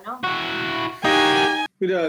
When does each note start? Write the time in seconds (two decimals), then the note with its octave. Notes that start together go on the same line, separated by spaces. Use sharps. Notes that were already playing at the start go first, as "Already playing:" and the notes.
0.24 E4 F#4
1.04 A#3 D#4 F#4 G4 G#5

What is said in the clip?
¿no? Mira,